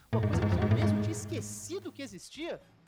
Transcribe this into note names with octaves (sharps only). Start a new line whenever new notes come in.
A2
G#2
E2
G#2
F2
G#2
A2
G#2